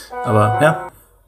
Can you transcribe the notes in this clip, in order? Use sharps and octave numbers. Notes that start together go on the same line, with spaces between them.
B3 F#5
F3 F#3 C4